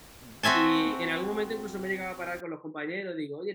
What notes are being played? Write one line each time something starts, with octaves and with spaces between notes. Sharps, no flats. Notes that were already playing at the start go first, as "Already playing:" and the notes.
C4 F#4 E5 G#5 A5